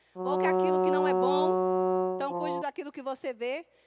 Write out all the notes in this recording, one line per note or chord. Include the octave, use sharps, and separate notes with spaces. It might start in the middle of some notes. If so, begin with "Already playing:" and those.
F#3
F3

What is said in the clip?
ou que aquilo que não é bom. Então, cuide daquilo que você vê.